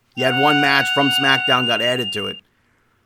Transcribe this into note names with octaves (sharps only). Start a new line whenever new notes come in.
F#5 F7